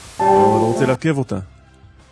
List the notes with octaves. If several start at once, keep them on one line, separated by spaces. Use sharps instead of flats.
G3 A5
G5
A5
F3
A3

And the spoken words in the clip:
לא, לא רוצה לעכב אותה.